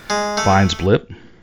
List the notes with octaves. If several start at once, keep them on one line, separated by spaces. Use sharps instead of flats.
G#3
A3